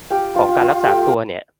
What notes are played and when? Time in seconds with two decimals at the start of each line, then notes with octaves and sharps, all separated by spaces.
0.10 F4 G4 G5
0.35 F4 F5
0.48 F4
0.61 F4 F5
0.86 A3 G4 G5